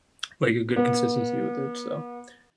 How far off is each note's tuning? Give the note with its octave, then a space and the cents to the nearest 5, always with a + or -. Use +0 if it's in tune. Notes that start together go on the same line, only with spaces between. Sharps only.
B3 -40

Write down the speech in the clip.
like a good consistency with it. So